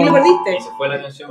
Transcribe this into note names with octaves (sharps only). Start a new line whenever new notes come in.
D6
B5
G#5
A5
C#6